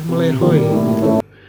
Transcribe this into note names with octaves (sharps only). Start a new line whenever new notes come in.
C3
D#3 G3 A#3
A2
E3 A3 C#4 E4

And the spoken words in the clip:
melehoi gitu.